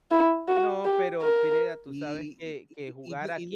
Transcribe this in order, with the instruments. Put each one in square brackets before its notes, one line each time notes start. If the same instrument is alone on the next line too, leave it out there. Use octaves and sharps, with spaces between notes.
[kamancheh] E4
F#4
G4
A#4